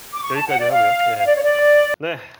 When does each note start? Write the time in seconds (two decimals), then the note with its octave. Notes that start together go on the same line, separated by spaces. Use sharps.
0.13 D6
0.22 C#6
0.34 A5
0.47 F#5
0.59 D5
0.71 F5
1.18 F5
1.27 D5
1.36 C#5
1.43 D5